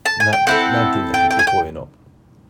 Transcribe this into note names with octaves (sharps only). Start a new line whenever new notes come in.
A5
G#5
G5
C4 E4 A4 F#5
G5
G5
G#5
G5